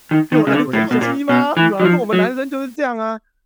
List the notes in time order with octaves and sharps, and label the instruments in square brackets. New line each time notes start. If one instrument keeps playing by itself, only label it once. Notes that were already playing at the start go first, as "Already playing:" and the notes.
[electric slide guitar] D#3
D#3
C#3
D3
A2
B2
A#2
B2
E3
F#3
F3
F#3